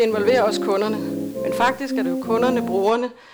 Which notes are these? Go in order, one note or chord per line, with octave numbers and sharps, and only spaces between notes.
G2 A#2 C#4 G#4
G3 C4 C#4 F4
G#2 E3 C#4
C2 A3 C5
C4
F2 A#2 F#3 A3 A#3